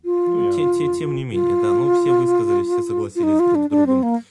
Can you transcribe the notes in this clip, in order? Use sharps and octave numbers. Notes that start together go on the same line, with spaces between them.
F4
F4
F4
D#4
F4
D4
D4
C4
A#3